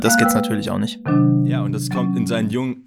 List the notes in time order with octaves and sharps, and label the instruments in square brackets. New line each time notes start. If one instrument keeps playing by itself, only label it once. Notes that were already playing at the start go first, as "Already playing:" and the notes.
[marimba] G#3 A#3 F5 F#6
B4 G5 E6
C3 D#3 F#3 D4
F#3 C#4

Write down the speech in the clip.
das geht es natürlich auch nicht. Ja, und das kommt in seinen jungen,